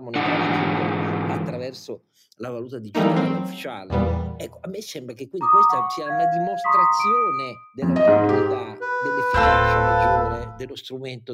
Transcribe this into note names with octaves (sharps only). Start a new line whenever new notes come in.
G#2 D3 E3 D4 F#5
E3 G3 A3 A#3 D#4
F#3 C4
E2 A#2 G3 B3
A#5 D6 D#6
F#5 C#6
F5 G#6
A#5 C6 C#6 D#6 B6
D#6 D7
F2
D#5
G#2
G4
B4
D1 C4 F4 A4